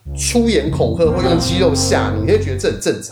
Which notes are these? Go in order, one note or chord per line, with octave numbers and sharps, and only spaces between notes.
C#2
F2 C#3
A#1 E2 A#3 C4
F#1